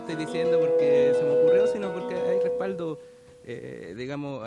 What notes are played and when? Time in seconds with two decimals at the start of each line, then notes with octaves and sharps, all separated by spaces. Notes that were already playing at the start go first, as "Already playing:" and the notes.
Already playing: F#3 A#3 E4
0.10 C#3 F#4
0.27 B3
0.45 E4 G#4
0.62 E3
0.79 B2 G#4
0.91 A#4
0.96 B3
1.02 F#5
1.14 B2 E5
1.31 G#3
1.47 F#3 F#5
1.60 A#5
1.65 D#4
1.82 F#3 F#5
2.00 B3
2.16 C#3 G#5